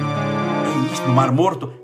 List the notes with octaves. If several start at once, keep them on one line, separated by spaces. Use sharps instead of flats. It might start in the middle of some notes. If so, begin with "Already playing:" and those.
Already playing: A2 D3 D6
G#3
F3
D#4
F3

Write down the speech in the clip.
É isso, no Mar Morto.